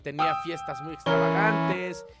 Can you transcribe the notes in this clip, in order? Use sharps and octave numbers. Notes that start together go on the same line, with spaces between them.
G5 D#6 E6
E3 C#4 A#4 C#5 G7